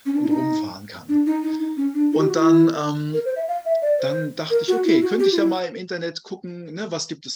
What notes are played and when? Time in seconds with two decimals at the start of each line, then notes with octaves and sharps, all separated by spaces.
0.06 C#4
0.14 D4
0.23 E4
0.27 D4
0.32 D#4
1.09 D4
1.26 D#4
1.43 D#4
1.59 D#4
1.77 C#4
1.94 D4
2.12 D#4
2.20 G4
2.28 F#4
2.37 E4
3.14 A#4
3.25 C5
3.36 E5
3.48 F5
3.66 E5
3.82 D5
3.99 C5
4.50 A#4
4.68 F#4
4.85 E4
5.02 F#4
5.20 G4
5.32 F4
5.37 E4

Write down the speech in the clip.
und rumfahren kann. Und dann ähm, dann dachte ich, okay, könnte ich ja mal im Internet gucken, ne, was gibt es